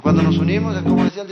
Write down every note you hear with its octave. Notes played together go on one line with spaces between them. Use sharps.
F#2 C#3 E3
C#3 F#3 A#3